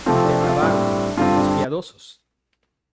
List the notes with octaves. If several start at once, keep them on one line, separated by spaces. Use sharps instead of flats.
C3 F3 A3 C4 F4
D4
F4
A2 G3 C4 D4
G2 D3 G3 C4 F4
D4